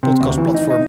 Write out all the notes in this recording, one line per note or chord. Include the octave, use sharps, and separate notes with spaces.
C3
D2
E3
D#4
D#4